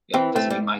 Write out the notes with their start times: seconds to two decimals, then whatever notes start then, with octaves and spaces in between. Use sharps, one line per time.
0.14 E3 C4
0.35 A3 C4
0.50 G3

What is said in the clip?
ja, deswegen mache